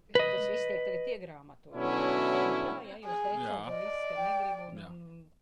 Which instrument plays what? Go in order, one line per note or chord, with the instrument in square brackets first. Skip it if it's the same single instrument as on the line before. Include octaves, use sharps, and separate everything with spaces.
[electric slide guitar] B4 D#5
[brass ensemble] B2 D3 F#3 C#4 E4
[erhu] G#4
[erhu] D5 [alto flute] D#5
[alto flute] G5